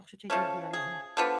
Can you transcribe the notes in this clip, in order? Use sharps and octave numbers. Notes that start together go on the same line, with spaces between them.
F3 A3 C#4
G#4
D3 F3 B3